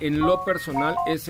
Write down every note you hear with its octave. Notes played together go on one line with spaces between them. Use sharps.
C#5 F#5 C#6
A#6
F5 A#5 C#7
F5 F#5 C6